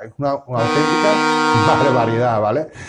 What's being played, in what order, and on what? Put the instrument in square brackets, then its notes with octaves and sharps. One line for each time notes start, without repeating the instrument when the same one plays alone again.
[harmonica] D#3 B3 A#4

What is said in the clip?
Es una, una auténtica barbaridad, ¿vale?